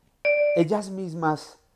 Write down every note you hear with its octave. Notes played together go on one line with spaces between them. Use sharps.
D5